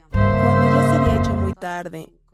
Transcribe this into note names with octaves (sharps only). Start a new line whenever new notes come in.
G2 C#3 A#3 C5 E5
F2